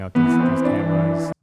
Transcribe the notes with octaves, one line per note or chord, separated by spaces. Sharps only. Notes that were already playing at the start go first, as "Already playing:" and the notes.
E3 B3
C4
D4